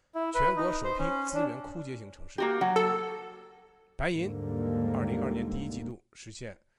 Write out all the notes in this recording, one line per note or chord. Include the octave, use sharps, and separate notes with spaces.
E4
B4
D#4
C5
C#4
D4
A#3 F#4 G4
F#3 F#5 G5
A4 C#5
D#2 G#2 D3 G3 A#3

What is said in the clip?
“全国首批资源枯竭型城市”。白银，二零二年第一季度实现